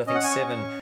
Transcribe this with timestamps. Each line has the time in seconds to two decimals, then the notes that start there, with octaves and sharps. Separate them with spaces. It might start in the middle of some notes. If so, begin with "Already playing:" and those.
0.07 C#4 D#5
0.15 F#5
0.23 C#4 G#5
0.32 C#6
0.41 C#4
0.57 C#4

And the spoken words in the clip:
I think seven,